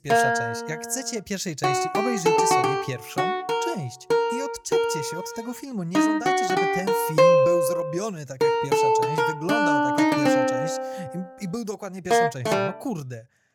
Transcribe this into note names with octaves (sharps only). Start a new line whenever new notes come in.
A#3
F#4
G4
A4
G4
F#4
G4
F#4
A#4
A#4
A#4
D#4
F#4
F#4
G4
A#4
C5
A#4
A4
A4
A#4
D4
D#4
D4
C4
A#3
A3
G3